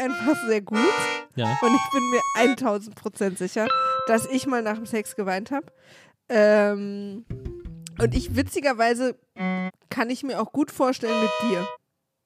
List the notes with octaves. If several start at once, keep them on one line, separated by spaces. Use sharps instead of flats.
F4
B3 D4 A#4
A4 G#5 A#5
G5 A5 C#6
C#6
F#4 C#5 F#5
C5 E6
C3
F4
E3
B2
F4
F#2
F#3
B4 D#5